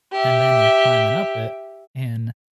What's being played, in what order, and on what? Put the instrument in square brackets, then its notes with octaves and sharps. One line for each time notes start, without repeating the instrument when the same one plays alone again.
[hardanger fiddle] G4 E5